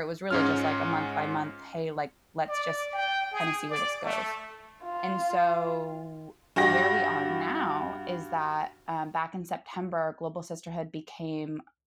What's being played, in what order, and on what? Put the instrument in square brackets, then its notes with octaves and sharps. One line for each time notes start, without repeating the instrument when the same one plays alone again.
[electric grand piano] G#2 G#3 C#4 F4 F6
[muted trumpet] D5
G5
G#4
D5
A3
[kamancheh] F4
[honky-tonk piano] G2 F#4 G4 A#6